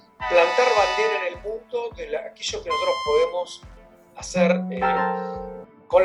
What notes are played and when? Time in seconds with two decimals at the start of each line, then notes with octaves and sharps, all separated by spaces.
0.23 D#5 F#5 A5 B5
2.70 C6
4.35 F#3
4.81 A4 G5 A5 A#5 E6 F6
4.95 A4 A#4 C5 A5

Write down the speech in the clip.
plantar bandera en el mundo de aquello que nosotros podemos hacer eh, con